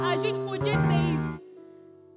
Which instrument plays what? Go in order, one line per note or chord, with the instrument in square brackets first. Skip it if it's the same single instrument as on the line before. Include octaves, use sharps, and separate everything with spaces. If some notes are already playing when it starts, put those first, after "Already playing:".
Already playing: [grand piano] C3
C#3
D#2 D#3
D#2 D#3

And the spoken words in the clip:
A gente podia dizer isso.